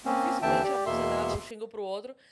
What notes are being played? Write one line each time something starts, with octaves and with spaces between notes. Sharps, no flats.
A#3 C4 C#4
D#2 D3 E3 E5 G5 A5
G4 D5
E2 B2 A#3 E5 C6